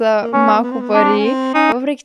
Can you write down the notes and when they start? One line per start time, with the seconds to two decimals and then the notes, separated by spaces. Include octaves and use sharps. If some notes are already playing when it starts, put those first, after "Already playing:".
0.22 A#3
0.33 B3 C#4
0.63 B3
0.72 C4
0.81 B3
0.94 C4 D4
1.18 C#4
1.24 C4
1.54 C#4 D#4